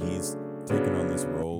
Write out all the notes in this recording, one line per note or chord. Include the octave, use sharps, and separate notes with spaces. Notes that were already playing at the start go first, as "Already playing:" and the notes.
Already playing: C#3 F#3 A3 D4
C#3 F#3 B3 D4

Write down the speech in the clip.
he's taken on this role,